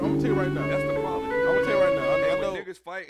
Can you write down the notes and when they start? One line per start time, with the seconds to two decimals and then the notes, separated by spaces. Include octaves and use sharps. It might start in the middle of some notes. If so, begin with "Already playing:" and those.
Already playing: D2 D3 G3 C#4 E4
0.26 F#4
0.61 C#5
0.95 A4
1.30 B4
1.65 C#5
2.00 C#5